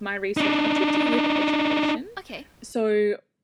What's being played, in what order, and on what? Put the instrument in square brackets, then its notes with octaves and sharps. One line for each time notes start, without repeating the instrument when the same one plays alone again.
[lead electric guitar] D4 D#4